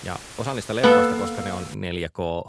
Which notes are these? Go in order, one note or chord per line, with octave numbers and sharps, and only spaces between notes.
A#3 B3 A4 E6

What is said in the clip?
Ja osa niistä leffoista, koska ne on 4K,